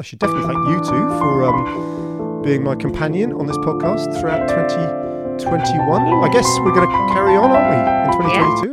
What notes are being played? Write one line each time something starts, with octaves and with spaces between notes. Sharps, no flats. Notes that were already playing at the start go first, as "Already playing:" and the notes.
E3 D6
E3
D6
D4
D4 D6
F4
C6
D4
B5
E3 C6
E3
E3
A3
A2
A3
F3
D3
D3
D3 D6
F3
E5
D3
F4 F5
E5
C4 C5
D5
F4
F4
F4
C4
B2 G5
G5
B2
A5
B2
A5
C4 B5
B2
C6
C4
D6
F4 C6
B5
G3
C6
F4
A5
C4 G5
E5
F4 F5
F4 G5
F3 B5
D6
A2
C6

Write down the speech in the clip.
I should definitely thank you two for um, being my companion on this podcast throughout 2021. You. I guess we're going to carry on, aren't we, in 2022?